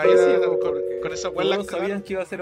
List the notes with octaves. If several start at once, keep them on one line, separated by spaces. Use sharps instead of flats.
F#4 A#4 B4 C#5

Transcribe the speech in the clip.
Ahí la con, esa weá la Todos sabían que iba a ser